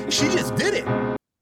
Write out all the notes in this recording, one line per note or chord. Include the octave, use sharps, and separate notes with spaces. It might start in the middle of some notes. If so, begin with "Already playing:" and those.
Already playing: C#2 B2 G#3 C4
C#2 B2 G#3 C4
C#2 B2 G#3 C4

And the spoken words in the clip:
She just did it.